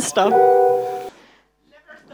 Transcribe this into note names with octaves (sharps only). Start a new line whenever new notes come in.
G4 A#4 B4 F#5